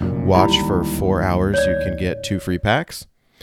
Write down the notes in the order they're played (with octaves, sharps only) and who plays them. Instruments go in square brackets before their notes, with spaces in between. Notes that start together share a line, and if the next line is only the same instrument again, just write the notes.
[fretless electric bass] F1 F#2 A#2
[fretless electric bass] D1 D#2 G3 [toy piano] E4 B5
[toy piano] C#5 D5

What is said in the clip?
watch for four hours, you can get two free packs.